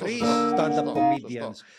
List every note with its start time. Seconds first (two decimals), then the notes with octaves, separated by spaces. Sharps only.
0.20 D3 A#3 D4 E6
0.52 F#5
0.95 D#4 F5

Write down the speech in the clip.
Τρεις σωστό, stand-up σωστό, comedians σωστό.